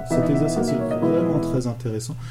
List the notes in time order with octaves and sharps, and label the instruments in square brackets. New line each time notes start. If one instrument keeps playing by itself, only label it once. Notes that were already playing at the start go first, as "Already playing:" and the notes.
Already playing: [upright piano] E5 F#5
[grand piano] E3 B3 D#4 [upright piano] E5
[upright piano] D#5
E5
E5
[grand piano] A#3 D#4 F#4 [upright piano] F#5
[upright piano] E5
C#5
D#5
[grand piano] E3 G#3 B3 E4